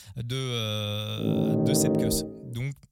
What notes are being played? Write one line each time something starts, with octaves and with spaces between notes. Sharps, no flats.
A1 D#3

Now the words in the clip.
de euh, de Sepkus. Donc